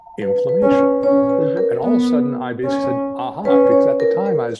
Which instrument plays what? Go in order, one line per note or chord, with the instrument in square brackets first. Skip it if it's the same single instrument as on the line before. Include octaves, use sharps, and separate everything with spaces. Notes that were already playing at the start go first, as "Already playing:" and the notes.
[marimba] B4
B4
[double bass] C#4
[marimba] B4
[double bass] C#4 [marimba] C#5
[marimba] B4
A#4
[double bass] B3
C#4
[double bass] C#4 [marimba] B4
[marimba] C#5
A#4
A#4